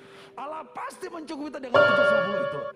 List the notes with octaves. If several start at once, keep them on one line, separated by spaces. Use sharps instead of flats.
C#5 D5 F6